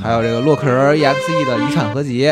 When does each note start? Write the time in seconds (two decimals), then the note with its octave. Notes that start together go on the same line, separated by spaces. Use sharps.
0.20 D#5
0.60 G3
0.97 C5
1.56 D4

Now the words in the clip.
还有这个洛克人 EXE 的遗产合集。